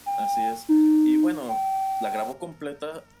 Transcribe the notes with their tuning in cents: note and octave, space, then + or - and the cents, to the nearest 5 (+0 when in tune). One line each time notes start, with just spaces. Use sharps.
G5 +35
D#4 -15
G5 -25